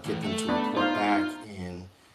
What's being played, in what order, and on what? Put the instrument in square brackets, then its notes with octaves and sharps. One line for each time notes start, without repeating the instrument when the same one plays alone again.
[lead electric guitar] A2 E3
A3
[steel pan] B3 D4 [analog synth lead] B5
[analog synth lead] D#4 [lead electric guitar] F4 [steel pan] C5 F5